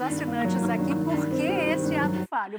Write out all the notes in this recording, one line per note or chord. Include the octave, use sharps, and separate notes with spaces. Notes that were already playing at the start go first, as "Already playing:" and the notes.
Already playing: D#3
G2
A#3
F#3
D#3
G2
D#3
G2
C4
G3
D#3
G2
F#3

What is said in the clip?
assinantes aqui por que esse ato falho.